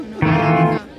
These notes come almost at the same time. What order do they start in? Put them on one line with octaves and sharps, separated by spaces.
D#3 A3 E3 F4